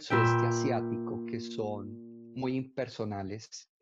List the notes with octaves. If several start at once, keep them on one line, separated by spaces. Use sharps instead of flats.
A#2 B4 E5 G5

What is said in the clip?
sudeste asiático, que son muy impersonales,